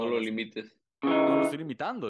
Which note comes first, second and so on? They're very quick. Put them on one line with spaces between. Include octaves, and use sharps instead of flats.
C#3 E3 D#4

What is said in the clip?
No lo limites. No lo estoy limitando,